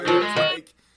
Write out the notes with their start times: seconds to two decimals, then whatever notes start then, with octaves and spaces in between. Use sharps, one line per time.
0.07 F3 F#3
0.21 G#3
0.36 D#3 F#4